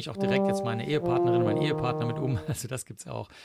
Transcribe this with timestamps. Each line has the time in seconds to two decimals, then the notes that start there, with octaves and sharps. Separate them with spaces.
0.17 G3
1.01 F3
1.43 D#3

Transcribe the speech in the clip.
ich auch direkt jetzt meine Ehepartnerin, meinen Ehepartner mit um, also das gibt's auch.